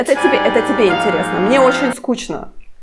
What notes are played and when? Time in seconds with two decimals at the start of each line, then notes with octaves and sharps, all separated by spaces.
0.15 G#2 G3 D4 G#5
0.87 G#2 F3 A#3 D#4 F5
1.58 G2 F3 C4 D#4 F5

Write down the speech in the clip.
Это тебе, это тебе интересно, мне очень скучно,